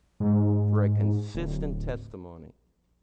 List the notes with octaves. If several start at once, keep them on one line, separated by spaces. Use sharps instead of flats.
G#2
D1